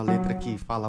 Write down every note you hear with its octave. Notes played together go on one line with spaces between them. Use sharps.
F#3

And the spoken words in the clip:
letra que fala